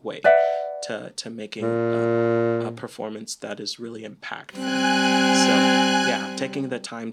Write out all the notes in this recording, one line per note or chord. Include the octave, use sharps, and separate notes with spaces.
B4 D5 E5 F#5
A#2
G3 C4 G#5 F#6